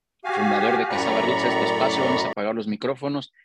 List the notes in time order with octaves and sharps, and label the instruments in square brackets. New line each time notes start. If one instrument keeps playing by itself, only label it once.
[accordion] F#4 G4 F5 G#5
F#2 A2 D5 A#5 B5 C#6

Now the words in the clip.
fundador de Casaba Roots, este espacio. Vamos a apagar los micrófonos.